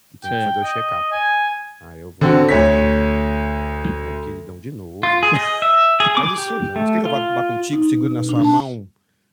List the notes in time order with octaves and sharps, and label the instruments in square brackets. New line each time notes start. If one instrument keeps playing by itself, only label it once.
[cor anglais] G5
D#5
G#5
[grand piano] D3 C4 F#4
D2 C#5 B6
[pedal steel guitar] F4
G#4
D#5
E5
G#4
D6
G4
A3
F4
[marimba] D#4
B2
B2
D4
A5